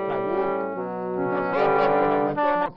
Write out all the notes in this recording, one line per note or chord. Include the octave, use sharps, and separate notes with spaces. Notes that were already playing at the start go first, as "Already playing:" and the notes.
Already playing: A2 G3
C#4
B2 F#3
C#4
G2 D3 G3
D4